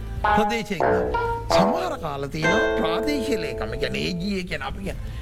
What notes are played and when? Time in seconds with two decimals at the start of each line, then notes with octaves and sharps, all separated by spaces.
0.24 G#3
0.80 B1
1.14 A#4
1.50 E2
2.43 A2 C5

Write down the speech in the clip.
ප්‍රදේශයෙන් හා. සමහර කාලතියනවා ප්‍රාදේශලයකම ගැන ඒජිය කියෙන අපි ගැන.